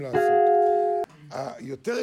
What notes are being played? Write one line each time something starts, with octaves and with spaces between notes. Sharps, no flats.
F#4 G#4 F5